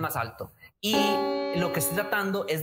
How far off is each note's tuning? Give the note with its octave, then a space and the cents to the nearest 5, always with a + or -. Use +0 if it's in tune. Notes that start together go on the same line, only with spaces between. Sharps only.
C#4 +25 G4 +0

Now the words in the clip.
más alto. Y lo que estoy tratando es